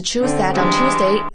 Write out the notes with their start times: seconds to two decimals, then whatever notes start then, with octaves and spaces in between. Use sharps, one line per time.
0.20 D3 C4
0.54 E3 G3 G#3 D4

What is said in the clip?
Chew said on Tuesday